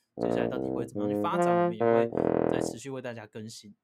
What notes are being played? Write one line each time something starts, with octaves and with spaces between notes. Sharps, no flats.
A#1
C2
G#2
F3
A#2
E1